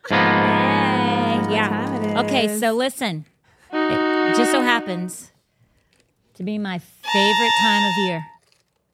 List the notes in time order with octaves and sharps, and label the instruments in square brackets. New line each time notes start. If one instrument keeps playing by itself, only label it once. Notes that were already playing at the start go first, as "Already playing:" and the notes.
[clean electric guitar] G#2 F3 A#3 B3
[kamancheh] D#4 F#4
[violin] A5 A#5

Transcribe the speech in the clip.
Hey, Look what yeah. time it Okay, so listen. It, it just so happens to be my favorite time of year.